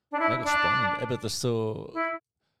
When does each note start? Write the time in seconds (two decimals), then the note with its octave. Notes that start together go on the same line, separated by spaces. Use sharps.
0.11 D4
0.19 E4
0.43 D4
1.93 E4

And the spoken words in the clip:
Mega spannend. Eben, das ist so.